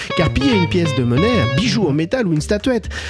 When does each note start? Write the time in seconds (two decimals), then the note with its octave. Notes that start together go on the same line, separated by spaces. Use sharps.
0.11 C#5
0.20 C3
0.28 A#2
0.36 C3
0.41 G#4
0.52 G#2 A#4
0.86 C5
1.17 F2 C#5
1.34 F#2
1.49 C3
1.66 C#3
1.82 D#3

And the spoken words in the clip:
Car piller une pièce de monnaie, un bijou en métal ou une statuette,